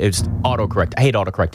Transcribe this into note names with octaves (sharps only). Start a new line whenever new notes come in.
G#1 F2 A#2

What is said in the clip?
It's autocorrect. I hate autocorrect.